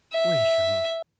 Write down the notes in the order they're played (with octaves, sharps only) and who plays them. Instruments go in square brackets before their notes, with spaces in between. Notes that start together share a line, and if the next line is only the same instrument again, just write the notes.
[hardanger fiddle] E5